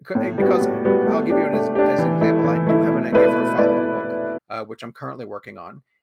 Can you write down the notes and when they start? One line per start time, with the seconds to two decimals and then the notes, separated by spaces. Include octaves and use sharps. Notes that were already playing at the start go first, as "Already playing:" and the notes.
0.15 A2
0.38 G3 B3 F#4
0.61 A2
0.84 G3 B3 F#4
1.06 A3
1.30 D4 G4
1.53 A3
1.75 D4 G4
1.98 E3
2.21 A3 E4
2.44 E3
2.67 A3 E4
2.90 B2
3.12 A3 E4 B4 D5
3.36 B2
3.58 A3 E4 B4 D5